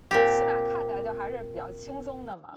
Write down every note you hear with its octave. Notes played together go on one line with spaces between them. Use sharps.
A#2 C4 G4